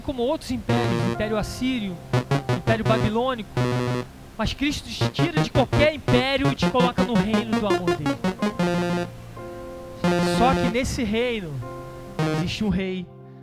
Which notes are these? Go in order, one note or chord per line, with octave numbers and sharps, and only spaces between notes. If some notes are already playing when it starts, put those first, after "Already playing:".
A#2
B2
C#3
B2
A#2
B2
B2
A#2
C#3
D#3
B2
A#2
B2
C#3
F3
F3
F#3
F#3
G#3
A#3
F4
F4
C#4
F#3
G#3
F3
F3
D#3